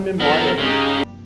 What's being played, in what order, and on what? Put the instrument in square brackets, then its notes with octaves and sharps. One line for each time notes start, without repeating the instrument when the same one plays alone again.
[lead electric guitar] F3 B3 [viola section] A4 A#4
[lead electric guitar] C#3 [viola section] G#3 D#4 G4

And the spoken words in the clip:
memória, né?